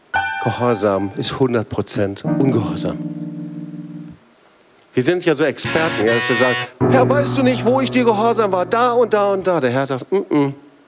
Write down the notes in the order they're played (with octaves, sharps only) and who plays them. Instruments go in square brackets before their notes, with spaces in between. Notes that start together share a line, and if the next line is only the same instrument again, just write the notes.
[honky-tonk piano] G5 A5 F#6
[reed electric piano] D#3 F3 A#3 D4 D#4
[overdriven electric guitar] A#2 C#4
F#4 B4
[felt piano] A#1 B2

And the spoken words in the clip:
Gehorsam ist 100 Prozent Ungehorsam. Wir sind ja so Experten, ja, dass wir sagen, Herr, weißt du nicht, wo ich dir gehorsam war? Da und da und da. Der Herr sagt, mm -mm.